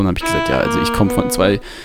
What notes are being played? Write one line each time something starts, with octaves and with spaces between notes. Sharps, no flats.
E4
A#3
B3